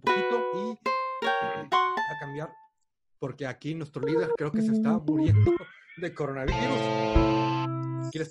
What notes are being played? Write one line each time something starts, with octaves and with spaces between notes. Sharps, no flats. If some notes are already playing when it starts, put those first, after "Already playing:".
F#4 B4
C5
A#4 C#5 G5
F#4 F#5 C6 C#6
A5
A#4
A3
D#4
G#2
F4
A2 C3 C5 A5
C3 E4